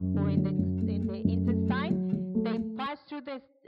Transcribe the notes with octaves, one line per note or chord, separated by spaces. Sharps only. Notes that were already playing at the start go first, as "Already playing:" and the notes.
Already playing: F#2
D3
F#3
F#2
A3
A3
F#2
A3
F#3
F#3
F#3
A3
A3